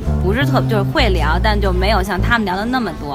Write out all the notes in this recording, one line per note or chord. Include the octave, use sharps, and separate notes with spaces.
D2
C3
A#1
A1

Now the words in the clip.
不是特，就是会聊，但就没有像他们聊的那么多。